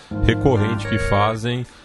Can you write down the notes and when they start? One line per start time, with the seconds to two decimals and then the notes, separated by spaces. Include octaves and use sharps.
0.11 G#1 F3
0.57 G3 D4 F4
0.85 A#4 C#5